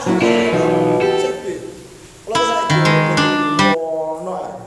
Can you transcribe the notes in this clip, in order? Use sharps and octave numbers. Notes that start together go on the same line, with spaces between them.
F#3 E4
D3 F#3 A#3 E4 F4
B1 B2 E3 D#4
G4 A4
E4
D#3
G#3
D4
G3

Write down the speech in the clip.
sampai sing apa? Sing B. Kalau kita sampai gede ki wono.